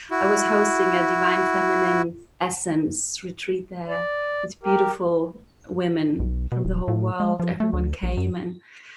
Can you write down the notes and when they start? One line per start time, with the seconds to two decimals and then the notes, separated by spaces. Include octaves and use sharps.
0.11 E4 F#4
3.89 D5
4.63 G4 A#4
6.20 B1
6.52 B2
6.65 D#1
6.88 A2
7.20 G#3
7.40 F3
7.60 A3
7.73 D2
8.03 A#1
8.17 F#2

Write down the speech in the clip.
I was hosting a Divine Feminine Essence retreat there with beautiful women from the whole world. Everyone came and